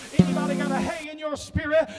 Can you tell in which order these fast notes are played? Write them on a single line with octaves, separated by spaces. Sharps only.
F3 C#4 C4 G#3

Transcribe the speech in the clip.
Anybody got a hey in your spirit?